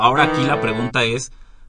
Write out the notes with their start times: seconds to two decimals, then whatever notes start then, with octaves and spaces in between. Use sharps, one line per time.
0.16 D#3 E3
0.51 A2 A3